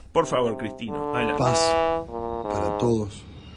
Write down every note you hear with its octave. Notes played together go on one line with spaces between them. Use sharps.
C3
D3
E3
A#2
G#2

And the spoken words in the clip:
Por favor, Cristino, adelante. Paz para todos.